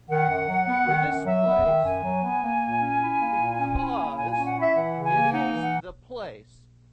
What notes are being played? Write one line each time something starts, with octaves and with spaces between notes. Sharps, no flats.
D#3 F#5
F#2
F#3
B3
D#3
F#2
F#3 E5
B3
D#3
F#2 G#5
F#3
B3
A#3
A#2
C#4
E4
A#3
A#2
C#4
E4
A#3
A#2 G#5
C#4 G#5
F#5
E4
E5
E3 F#5
C#3
G#5
A#3
D#4 F#5
E3
F#5